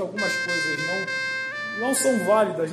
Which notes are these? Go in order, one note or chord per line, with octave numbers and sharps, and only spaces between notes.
C5
C5
C5
C5
D5
C5